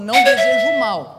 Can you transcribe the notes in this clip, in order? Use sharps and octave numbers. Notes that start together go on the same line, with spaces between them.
F#5
C#5
E5